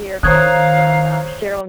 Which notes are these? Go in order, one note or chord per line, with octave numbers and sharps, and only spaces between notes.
D#3 C5 C#5 F5 A#5 D#6 F#6 G#6